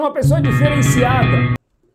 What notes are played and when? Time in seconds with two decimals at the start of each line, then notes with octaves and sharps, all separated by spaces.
0.24 C#3
0.44 B2
0.64 B2
0.85 C#3
0.97 B2
1.09 A#2
1.22 B2